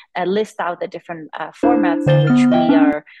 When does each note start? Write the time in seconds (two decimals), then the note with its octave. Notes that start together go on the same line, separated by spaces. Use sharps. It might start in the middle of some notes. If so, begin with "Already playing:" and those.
1.63 D4 E4 C5
2.06 D3 C5 A6 G7
2.27 B3 F6
2.51 D#5 E5 G5
2.69 C#4 D4